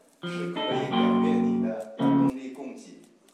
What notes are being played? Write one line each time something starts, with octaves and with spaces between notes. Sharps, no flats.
F3
D4 D#4 A4
C#2 B2 B3 F#4 G4 G5
C2 F#2 A#3 F#4 G5 C6
C#3 F3 A3 A#3